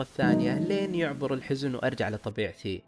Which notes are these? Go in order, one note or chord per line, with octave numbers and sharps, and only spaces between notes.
D#3 F#3 G#3 A3 D#4